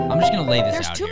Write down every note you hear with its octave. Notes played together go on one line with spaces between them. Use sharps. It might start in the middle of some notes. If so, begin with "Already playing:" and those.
Already playing: E2 C3 E3 G5
E5
F5
D5
E5